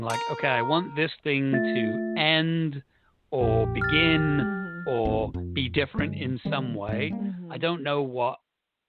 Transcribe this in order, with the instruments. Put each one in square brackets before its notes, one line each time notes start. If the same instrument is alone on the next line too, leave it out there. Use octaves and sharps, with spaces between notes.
[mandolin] A#4 A#5
[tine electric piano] A3 F4 E5 A6
[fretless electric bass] A#1 F2 A#2 [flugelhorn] G4
[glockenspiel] F6 A6
[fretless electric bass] A1 D#2 A#2 C4
F2
G2 D3 F#3 G#3
D3 D#3 G3 C4
G#2 G#3
G3 A#3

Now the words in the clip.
Like, okay, I want this thing to end or begin hmm or be different in some way. hmm I don't know what